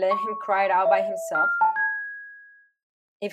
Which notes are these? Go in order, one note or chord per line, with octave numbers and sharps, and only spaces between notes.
C#6
E5
F6
A5
G#6